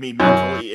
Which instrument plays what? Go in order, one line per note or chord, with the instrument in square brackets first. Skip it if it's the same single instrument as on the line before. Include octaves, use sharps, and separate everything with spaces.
[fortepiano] F#2